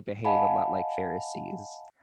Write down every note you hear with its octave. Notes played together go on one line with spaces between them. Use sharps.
D#5 F5 F#5 G#5 A5 B5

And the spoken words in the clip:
behave a lot like Pharisees.